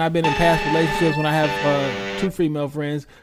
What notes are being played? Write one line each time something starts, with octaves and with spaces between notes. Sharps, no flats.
G3 G#4 A5
G3 B4